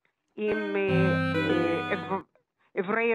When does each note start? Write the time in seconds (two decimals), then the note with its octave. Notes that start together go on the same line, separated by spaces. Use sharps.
0.48 D#4
0.88 G2 E3 G3 C4
1.35 D#4 G4 B4
1.49 B3 G#4 B4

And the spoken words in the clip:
עם אברי